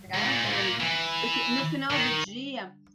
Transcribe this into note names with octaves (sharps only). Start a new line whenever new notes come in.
G#2
A#2
G#2
A#2
E3
D#3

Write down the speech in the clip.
traz, Enoni, porque no final do dia